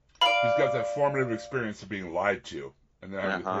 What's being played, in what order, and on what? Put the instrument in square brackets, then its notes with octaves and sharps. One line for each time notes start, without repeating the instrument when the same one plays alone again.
[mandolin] D5 F5 [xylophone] B5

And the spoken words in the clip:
He's got that formative experience of being lied to, and then having the Uh-huh.